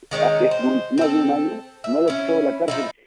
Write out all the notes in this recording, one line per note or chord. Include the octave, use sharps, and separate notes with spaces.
D#3 G#3 C#4 A#4
C5
C4 A4
E5
C#4 E4
F3 D#4 E4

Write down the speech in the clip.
eh, más de un año no haya pisado la cárcel.